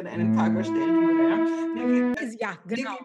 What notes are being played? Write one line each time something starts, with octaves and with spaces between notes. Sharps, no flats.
A2
E4
B3